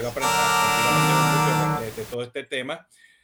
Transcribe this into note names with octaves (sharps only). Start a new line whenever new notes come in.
D3 F#3 D4 A#4 D6
D#3 A#3